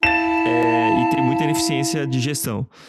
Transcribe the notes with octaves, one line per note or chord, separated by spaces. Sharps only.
E4 F5 A5 A6 E7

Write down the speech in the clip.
É, e tem muita ineficiência de gestão.